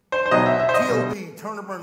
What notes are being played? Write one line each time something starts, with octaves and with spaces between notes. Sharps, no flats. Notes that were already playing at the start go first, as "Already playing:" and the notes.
C5
C5
B1 B2 F#3 D#5
E5
E5
C5
D#5
B2 G3